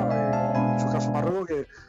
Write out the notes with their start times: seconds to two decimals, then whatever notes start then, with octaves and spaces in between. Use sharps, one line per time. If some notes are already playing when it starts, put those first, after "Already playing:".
Already playing: B2 G#3 B3 D4 C5 D5 E5 F5
0.10 E5 G#5
0.33 F5 A5
0.55 B2 G#3 B3 D4 G#5 B5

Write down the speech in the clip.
y- o en su caso Marruecos, que